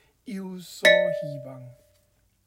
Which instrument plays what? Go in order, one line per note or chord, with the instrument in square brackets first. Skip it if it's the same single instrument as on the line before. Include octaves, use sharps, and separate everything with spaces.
[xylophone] D5 D#5 A6 B6 C#7